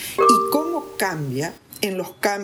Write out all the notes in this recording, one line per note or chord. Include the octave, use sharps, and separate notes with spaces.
G4 A#4 D6